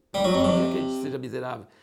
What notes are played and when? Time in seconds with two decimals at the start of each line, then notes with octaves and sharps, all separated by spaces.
0.14 G3
0.24 F#3
0.34 F2
0.44 C3